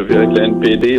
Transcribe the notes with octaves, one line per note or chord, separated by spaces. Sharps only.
F3 B3 E4 G4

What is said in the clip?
vu avec le NPD